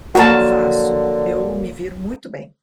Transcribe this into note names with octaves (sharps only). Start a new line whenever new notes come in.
D3 F3 F#3 A#3 F#4 A#4 F#5 A5